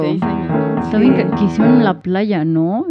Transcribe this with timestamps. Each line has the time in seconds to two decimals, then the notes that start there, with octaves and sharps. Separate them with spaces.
0.22 E2
0.49 D#3 A3 C#4
0.77 E2
1.05 D#3 A3 C#4
1.32 E2
1.60 D#3 A3 C#4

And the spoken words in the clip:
86 años, ¿no? Sí. que hicieron la playa, ¿no?